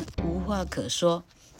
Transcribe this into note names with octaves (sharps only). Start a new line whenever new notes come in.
C#2 F#2 F3 G3